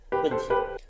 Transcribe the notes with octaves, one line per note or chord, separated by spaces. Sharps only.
G4 B4
A4 C5
G4 B4